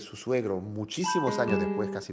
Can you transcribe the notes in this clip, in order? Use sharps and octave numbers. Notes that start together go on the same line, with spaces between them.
A5 B5 G6
G#3
G3 G4 G#4 E7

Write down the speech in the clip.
su suegro muchísimos años después, casi